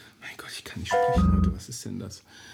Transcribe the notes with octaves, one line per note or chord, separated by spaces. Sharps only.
B4 F5 F#5 B5 A6
A#1 E2 F3 G3 D#6